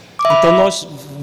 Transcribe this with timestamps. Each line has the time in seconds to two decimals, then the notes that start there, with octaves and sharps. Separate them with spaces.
0.19 D6
0.25 E5
0.30 B5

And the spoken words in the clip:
Então, nós,